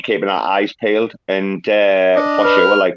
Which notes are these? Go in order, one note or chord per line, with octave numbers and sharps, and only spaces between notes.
D4 D#5
B4 F6